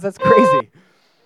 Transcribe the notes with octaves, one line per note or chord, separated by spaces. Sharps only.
C5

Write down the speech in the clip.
That's crazy.